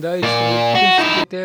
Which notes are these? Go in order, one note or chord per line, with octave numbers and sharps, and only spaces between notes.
A#2 D5
F#4
D#4 E4